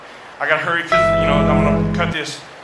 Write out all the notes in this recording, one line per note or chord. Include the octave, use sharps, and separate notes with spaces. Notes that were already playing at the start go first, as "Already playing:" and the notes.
G1 E3 G#3 E5